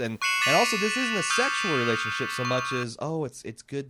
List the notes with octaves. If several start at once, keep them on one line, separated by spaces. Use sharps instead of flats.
C#6 F#6 C7 C#7 E7 F#7
D6 A6 B6 D#7 F7 F#7
C#6 D#6 F6 G6
C#6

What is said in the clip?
And and also, this isn't a sexual relationship so much as oh, it's it's good